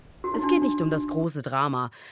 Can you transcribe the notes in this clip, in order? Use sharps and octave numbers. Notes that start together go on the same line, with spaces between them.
F#4
D#4
D4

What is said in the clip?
Es geht nicht um das große Drama,